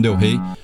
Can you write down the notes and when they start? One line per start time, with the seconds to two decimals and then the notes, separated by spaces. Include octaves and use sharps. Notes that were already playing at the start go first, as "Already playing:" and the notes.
0.09 F#2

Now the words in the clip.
del Rei,